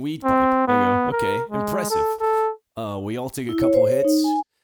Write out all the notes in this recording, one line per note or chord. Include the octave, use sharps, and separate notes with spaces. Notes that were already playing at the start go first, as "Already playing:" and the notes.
C4
B3
A#4
G#3
A4
A4
E4
C#5
C5
C#5
D#4
G#5